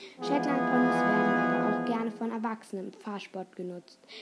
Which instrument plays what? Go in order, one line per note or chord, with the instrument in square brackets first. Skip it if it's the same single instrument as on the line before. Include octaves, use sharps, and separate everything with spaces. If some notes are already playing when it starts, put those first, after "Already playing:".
[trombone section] E3 F3 G#3 B3 G#4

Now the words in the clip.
Shetland-Ponys werden aber auch gerne von Erwachsenen im Fahrsport genutzt,